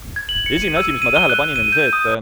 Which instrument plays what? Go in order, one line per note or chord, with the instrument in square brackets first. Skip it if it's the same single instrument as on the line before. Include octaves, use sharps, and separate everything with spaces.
[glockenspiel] G#6
F#7
C#7
D#7
E6
D#7
G7
F#6
D#7
G6
D#6